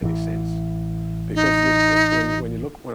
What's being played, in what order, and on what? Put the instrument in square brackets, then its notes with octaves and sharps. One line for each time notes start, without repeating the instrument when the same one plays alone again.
[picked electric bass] A1 E3
[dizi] D#4